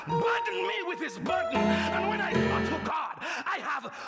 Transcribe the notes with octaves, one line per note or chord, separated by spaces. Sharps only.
A#4 A#5
E5
F2 G#3 E5 A5
F1 G3 A3 A#6